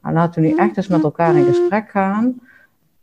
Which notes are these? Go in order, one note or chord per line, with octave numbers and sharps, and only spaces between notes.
D#4
F4
D#4
F4